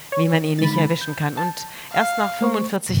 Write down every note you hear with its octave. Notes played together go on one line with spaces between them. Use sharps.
C#5
D3 G#3 D#4 B5 A6
G6
A5
F5
A3 C5 C#6